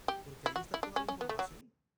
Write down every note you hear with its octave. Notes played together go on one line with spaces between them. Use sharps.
G4
E4
F#4
E4
D4
C#4
C#4
B3
A3
F#3